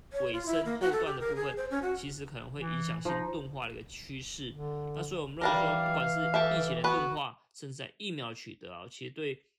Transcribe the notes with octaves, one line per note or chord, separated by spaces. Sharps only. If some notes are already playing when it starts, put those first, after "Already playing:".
C#5
F4
E4
A#3
F#4
A4
G4
A#4
G#4
C5
C#4
F#4
E3
F3 D#4
D3
E3 G3 D4 A#4 F5
G4 A4 E5
B3 F#4 B4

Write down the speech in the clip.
尾声后段的部分，其实可能会影响性钝化的一个趋势。那所以我们认为说，不管是疫情的钝化，甚至在疫苗取得啊，其实对。